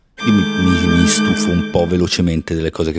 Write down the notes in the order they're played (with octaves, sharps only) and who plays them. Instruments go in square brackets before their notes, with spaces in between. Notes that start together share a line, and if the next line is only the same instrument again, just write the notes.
[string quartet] D#3 G#3 A3 D6 G6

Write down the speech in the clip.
Io mi, mi, mi, stufo un po' velocemente delle cose che